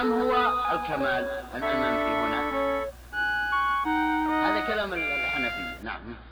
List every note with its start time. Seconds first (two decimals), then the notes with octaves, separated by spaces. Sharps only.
0.03 A4
0.37 D#6
0.65 G#5
1.00 C#5
1.62 D4 A4 E5 B5 C#6
2.51 C#4 C#5
3.14 G#5 F#6
3.52 C#6
3.85 D#4 F#5 G5
4.28 D#5 F#5
4.96 F5 D7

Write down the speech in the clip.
أم هو الكمال؟ المنفي هنا؟ هذا كلام الحنفية. نعم.